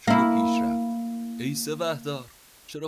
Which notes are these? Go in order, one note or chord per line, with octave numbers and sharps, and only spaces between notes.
A#3 E4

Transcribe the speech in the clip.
شد و پیش رفت. ای وحدار چرا